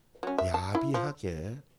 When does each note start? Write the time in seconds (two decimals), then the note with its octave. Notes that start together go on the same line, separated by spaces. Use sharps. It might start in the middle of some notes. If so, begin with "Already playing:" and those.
0.23 F#3 C#4
0.38 E5
0.54 A5
0.75 E4
0.94 F3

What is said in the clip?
야비하게